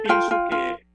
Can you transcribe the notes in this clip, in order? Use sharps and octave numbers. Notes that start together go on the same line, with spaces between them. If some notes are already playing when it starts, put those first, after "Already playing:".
Already playing: A4
F4 G5
F4
F4